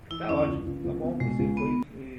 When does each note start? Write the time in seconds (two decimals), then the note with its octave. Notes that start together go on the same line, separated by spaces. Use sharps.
0.10 E3 E4
0.29 E2 C#4
0.48 C#2
0.66 C#2
0.84 C#2
1.03 B3
1.20 B2 G#3
1.39 C#2
1.57 B3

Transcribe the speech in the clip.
Está ótimo, tá bom, você foi